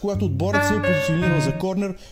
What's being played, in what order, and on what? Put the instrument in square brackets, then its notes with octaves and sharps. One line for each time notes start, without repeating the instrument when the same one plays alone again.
[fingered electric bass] G2
[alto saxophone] D4
C#5
[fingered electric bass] D3 E3 F3 [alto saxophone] D#4